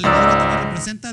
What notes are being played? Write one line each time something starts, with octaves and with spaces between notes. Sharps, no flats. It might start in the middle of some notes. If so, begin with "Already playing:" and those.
C#2 G#2 D5 E6